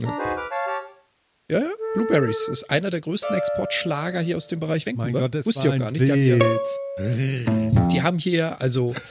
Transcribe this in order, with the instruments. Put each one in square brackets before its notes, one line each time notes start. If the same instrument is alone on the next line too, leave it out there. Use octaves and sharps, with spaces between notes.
[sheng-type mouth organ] D4 A#5
D#4 F#4 G#4 B4 C5
B4 D6 F6
C#5 F5 A5
G4 C#5 A5 F6
[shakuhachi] A4
[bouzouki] A4 D5 E5 F5
[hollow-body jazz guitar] C#5
A2
F2